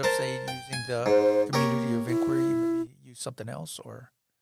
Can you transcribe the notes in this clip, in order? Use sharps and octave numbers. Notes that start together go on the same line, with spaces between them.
A#4 C5 A5
G5
G#5
G#2 C5
A#3 G4 A#4 C#5
E4